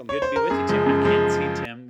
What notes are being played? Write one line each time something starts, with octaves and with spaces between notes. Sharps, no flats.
C#5
C5
A#4
F#2 G#4
C#3 F3 G#3
F#2
C#3 F3 G#3